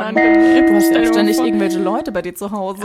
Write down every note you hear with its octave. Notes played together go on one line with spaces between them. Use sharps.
E4 D#5 F#5 A#6 C7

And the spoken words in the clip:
unangenehm. Du hast ja Stell auch ständig irgendwelche Leute bei dir zu Hause.